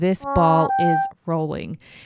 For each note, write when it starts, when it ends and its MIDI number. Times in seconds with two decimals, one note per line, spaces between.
0.23 0.64 61
0.69 1.07 79